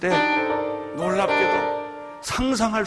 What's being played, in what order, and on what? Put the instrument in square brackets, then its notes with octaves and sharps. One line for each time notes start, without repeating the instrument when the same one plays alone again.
[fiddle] D4 [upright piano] D#4 G4
[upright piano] A4 C5
A#4 D5
D#5
D5
C5
[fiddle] D4 [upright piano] G4 A#4
[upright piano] A4 C5
A#4 D5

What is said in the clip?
때 놀랍게도 상상할